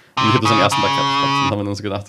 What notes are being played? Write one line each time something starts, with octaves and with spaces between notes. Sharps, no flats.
C3
C#3
C#3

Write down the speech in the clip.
Und ich habe das am ersten Tag fertig gehabt und habe mir dann so gedacht,